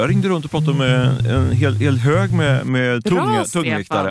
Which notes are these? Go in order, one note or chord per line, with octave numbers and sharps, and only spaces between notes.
C3
D#3
C#3
C3
A#2
F#2
G#2
A#2
A#2
C3